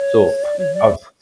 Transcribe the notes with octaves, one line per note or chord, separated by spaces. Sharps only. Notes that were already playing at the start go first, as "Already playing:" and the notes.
Already playing: C#5
D5
C#5
D5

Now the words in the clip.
So. Mhm.